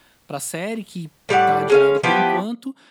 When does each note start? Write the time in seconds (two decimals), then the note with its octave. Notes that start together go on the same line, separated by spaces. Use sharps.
1.29 A2 G3 D5 F#5
1.70 G#3 C#4 F5
2.04 F3 B3 E4 G4